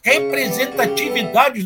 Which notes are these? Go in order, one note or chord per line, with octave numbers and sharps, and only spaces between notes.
C#3 C#5
E5
G3 B3
D5
C#3 F#4
G4
G3 B3 A4
E5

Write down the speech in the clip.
representatividades